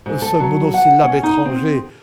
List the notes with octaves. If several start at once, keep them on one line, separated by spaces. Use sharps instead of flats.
G#2
A4
F#3
F#5
C#4
D#4
C4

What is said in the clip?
ce monosyllabe étranger